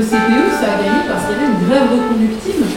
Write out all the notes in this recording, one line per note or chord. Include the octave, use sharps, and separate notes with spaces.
A4 G5
A4
D4
D4
D4 A5
D4
D4
A4
A4
A4
A4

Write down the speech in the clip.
CPE, ça a gagné parce qu'il y avait une grève reconductible